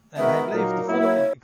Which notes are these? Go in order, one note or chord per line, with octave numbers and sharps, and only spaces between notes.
D#3 G#3 B3 F#4 A#4 E5
A#2 F#3 A#3 D#4 A#4
F#3 A#3 E4
C#5